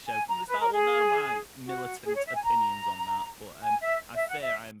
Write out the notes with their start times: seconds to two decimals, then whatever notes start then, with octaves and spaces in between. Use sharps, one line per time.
0.08 G#5
0.28 A#5
0.48 B4
0.61 A#4
0.74 G#4
1.66 F#4
2.04 G#4
2.15 C#5
2.25 E5
2.34 G#5
2.44 A#5
3.62 G#5
3.82 E5
4.15 E5
4.28 F#5
4.41 E5